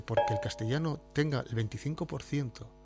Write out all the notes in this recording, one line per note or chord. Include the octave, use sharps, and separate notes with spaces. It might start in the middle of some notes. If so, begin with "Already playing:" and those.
D5 G#5 A#5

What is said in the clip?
porque el castellano tenga el 25%